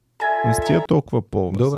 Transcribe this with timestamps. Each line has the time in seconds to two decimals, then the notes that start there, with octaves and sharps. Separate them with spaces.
0.20 F4 A4 E5 G#5 G#6
0.62 E5 A#5